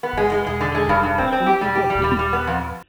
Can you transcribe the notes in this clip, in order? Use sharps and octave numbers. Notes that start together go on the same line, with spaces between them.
B3
G#3
G#3
G#3
D3
G#3
G2
G2
C4
C4
G4
G3
G4
G3
G3
G3
B3
F2